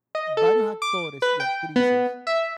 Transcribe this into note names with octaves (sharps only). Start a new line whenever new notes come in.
D#5
A4
D6
B4
G5
B3
E5